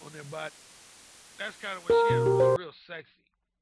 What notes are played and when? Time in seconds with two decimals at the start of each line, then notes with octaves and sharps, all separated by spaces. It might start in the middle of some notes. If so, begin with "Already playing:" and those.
1.90 A#4
2.10 B2
2.26 G4
2.40 C5